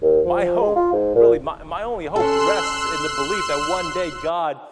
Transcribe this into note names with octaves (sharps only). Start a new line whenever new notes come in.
D#2
F3
F3
G#3
F4
G#2
A#2
C#4 A4 C6 E6 F#6